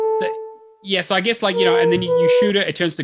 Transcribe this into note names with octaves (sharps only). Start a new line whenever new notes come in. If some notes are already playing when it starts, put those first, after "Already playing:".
Already playing: A4
A#4
B4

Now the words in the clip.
yeah. So I guess like you know, and then you, you shoot it, it turns to